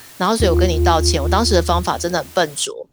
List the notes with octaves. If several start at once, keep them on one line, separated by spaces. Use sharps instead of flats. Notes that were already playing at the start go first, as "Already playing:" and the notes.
D#2 F4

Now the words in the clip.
然后，所以我跟你道歉。我当时的方法真的很笨拙。